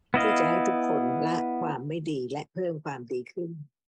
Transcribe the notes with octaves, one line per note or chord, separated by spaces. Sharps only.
B3 E4 D#5 F5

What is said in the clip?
ที่จะให้ทุกคนละความไม่ดีและเพิ่มความดีขึ้น